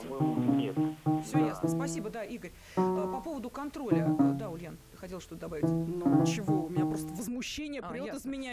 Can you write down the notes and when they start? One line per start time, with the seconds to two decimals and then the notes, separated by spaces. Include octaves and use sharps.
0.20 D#3
0.37 B2
0.48 C#3
0.77 D#3
1.06 D#3
1.34 D#3
1.63 E3
2.77 F#3
3.91 E3
4.05 D#3
4.19 C#3
5.63 E3
6.06 C#3
6.12 D#3
6.19 E3
6.48 D#3
6.76 D#3